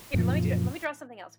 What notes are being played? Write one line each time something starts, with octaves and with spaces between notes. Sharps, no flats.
F#2 A#2 F3